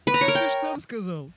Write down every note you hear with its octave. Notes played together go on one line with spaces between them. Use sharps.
B4
A#5
C#5
A#4
G5